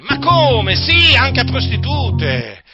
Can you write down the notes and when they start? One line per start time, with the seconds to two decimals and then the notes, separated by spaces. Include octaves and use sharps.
0.10 C3 C#4
0.30 C3 C4
0.51 F2 C#4
0.71 F2 D4
0.91 F2
1.12 F2
1.31 C3 C4
1.52 F2
1.71 C3 A3
1.92 F2
2.11 C3 A#3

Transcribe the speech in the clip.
Ma come? Sì, anche a prostitute.